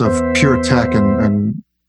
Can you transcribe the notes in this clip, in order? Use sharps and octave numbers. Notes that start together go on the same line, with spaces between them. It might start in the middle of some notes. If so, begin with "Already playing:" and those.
E2 B3 C5 E5